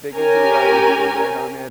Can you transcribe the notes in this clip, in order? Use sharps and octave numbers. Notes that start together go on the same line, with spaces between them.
C#4 G4 A#4 G#5